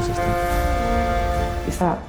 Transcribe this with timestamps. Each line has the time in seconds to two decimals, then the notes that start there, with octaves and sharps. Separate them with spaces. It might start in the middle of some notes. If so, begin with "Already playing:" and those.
Already playing: F4
0.18 F3
0.47 D4
0.76 A#3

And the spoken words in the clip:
existencia. Estaba